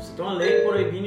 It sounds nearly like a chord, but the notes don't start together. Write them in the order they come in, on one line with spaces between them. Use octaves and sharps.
G#4 A#4 D5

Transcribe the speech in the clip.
você tem uma lei proibindo